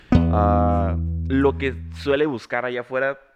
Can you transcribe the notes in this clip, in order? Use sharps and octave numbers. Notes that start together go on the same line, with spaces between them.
E2 B3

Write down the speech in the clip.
ah, lo que suele buscar allá afuera,